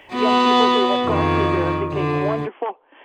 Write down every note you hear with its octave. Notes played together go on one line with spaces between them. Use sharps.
B3 F#4
F2 D#3
D3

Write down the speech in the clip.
young people who have gone through there and became wonderful